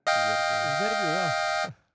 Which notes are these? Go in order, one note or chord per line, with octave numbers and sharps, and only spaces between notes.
D#5 F5 G5